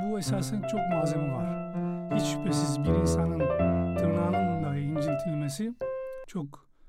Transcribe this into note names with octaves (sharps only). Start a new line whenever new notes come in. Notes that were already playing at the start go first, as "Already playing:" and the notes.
Already playing: F5
C3
E5
F5
E5
E3
F3
F3
D3 E5
D3
E2
C5
D5
F2 E5
G2 D5
F5
D5
E5
C5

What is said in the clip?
bu esasen çok malzeme var. Hiç şüphesiz bir insanın tırnağının dahi incintilmesi çok